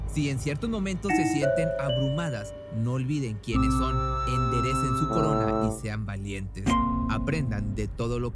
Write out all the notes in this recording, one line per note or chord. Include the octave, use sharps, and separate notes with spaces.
D#4 E4 F#5 A#6 C#7 E7
C5 C#5 E5 F#6
D5 F#7
A#1 C3 C4 D6 E6
A2
C3 A#3 D5 C6